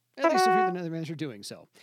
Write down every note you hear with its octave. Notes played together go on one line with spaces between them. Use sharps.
E4
D#4
F#4